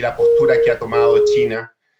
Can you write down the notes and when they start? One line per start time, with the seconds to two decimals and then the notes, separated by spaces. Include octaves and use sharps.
0.19 A#4
0.93 G#4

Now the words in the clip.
la postura que ha tomado China.